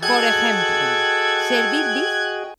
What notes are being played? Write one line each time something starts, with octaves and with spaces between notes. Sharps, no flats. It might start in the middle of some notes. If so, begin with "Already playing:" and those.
F#4 G#4 A4 D#5 G5 F#6 G#6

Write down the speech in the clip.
Por ejemplo, servir beef.